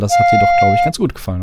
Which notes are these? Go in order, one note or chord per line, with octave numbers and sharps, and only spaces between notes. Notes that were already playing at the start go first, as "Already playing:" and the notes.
F5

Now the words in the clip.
das hat dir doch, glaube ich, ganz gut gefallen,